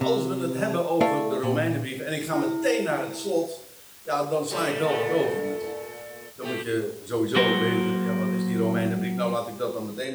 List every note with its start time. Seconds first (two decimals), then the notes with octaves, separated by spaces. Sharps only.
0.01 C3
1.01 A3 E4 D5 F5
1.43 A#2
2.34 E4
4.51 A#2 G3 A3
4.83 A#2 A3
6.42 A3 G4
7.36 F#3 A#3 F#4 A#4 C5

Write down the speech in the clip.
als we het hebben over de Romeinenbrief en ik ga meteen naar het slot, ja, dan sla ik wel wat over natuurlijk. Dan moet je sowieso weten, ja, wat is die Romeinenbrief? Nou, laat ik dat dan meteen